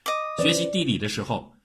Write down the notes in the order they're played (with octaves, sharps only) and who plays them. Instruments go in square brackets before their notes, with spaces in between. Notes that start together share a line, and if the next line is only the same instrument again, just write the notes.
[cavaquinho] D#5 D6
[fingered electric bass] E3 C#4 [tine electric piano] B4 C5 [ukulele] D5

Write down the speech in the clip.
学习地理的时候。